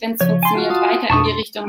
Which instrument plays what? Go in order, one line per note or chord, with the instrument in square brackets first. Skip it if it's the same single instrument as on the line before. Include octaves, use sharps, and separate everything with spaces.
[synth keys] C#3 F3 [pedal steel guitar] C#5
[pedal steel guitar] G#5 C6 [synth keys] A5 C7
[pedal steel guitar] F4 F#4 F5
[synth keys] A5 C6 D#6
[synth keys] F2 B2 D4 [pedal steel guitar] A5 C#6 D#6
[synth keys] A4 [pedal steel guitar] C6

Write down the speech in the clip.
Wenn es funktioniert, weiter in die Richtung.